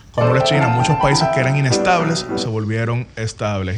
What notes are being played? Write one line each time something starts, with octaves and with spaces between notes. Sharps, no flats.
D5
E1 A4 C5
E5 G5
E2 D3
F5 A5
E1 G5
A5
G5 B5
E2 D3
E5 G5
B1
A2 G3 B3 D4
B1
A2 G3 B3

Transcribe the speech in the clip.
como lo es China, muchos países que eran inestables se volvieron estables.